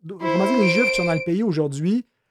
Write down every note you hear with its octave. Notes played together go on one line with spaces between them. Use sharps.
E4 C5
D7